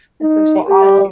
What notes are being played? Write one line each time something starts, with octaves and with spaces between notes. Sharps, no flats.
D#4
G4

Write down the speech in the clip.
associate well, all